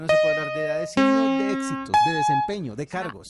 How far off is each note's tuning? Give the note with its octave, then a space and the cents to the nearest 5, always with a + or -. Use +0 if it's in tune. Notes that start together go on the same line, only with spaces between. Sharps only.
D#5 -10
C4 +45
G#5 +20